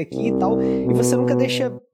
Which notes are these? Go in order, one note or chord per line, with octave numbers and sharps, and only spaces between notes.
C2
B2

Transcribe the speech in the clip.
aqui e tal, e você nunca deixa